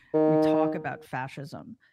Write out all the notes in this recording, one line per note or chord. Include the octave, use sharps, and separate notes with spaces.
D#3